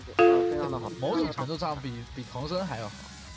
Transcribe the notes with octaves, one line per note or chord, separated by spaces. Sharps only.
F4 A4 F5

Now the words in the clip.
嗯，非常的好。某种程度上比比唐僧还要好。